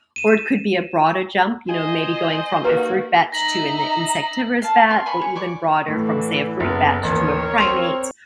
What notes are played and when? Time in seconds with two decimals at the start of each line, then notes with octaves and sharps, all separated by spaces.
0.16 D#7 E7
1.69 C5 D#5 G#5
2.64 A#3 D#4 F#4 G4 B4 A#5
3.32 D#4 E5 A#5 A#6 B6 F#7
4.62 F5 A5
4.90 D5 F5 C6 C#6
5.06 G#5 B5 C#6
5.22 C#5
5.35 C#5 D5 C#6 D6
5.88 A2 D3 E3
6.60 F#1 B3
7.03 A1 D#2 A#4 C#5
7.58 C4 C6 F7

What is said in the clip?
or it could be a broader jump, you know, maybe going from a fruit bat to an insectivorous bat, or even broader from, say, a fruit bat to a primate